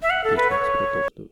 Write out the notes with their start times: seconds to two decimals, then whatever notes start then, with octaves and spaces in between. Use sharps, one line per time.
0.02 E5
0.10 F#5
0.24 A4
0.37 B4
0.50 C#5